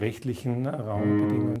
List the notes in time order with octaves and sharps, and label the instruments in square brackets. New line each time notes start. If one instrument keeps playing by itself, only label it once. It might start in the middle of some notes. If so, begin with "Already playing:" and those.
[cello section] G#2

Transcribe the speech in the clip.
rechtlichen Rahmenbedingungen,